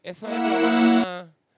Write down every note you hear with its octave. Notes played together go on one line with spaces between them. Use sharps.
A#3 E4 F#5 E6